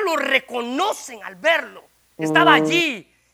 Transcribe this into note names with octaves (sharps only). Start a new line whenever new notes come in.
D#3